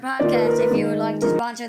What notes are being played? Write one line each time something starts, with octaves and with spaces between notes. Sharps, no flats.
D#3 A#3 F4 D5
B4
A#4
B4
D#3 G#3 D#4
D3 F3 G#3 D#4 A#4